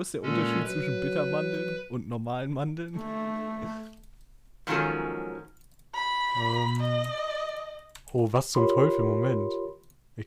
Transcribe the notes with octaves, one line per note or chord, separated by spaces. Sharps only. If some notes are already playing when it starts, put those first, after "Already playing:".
A#2 G#3 C#4 A4
F#3 B4
A3
G#2 D#3 F3 F#3 C#4 A4
B5
D#5
F4 G4 A#4 C#5 B5 C6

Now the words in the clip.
ist der Unterschied zwischen Bittermandeln und normalen Mandeln? Ähm. Oh, was zum Teufel? Moment. Ich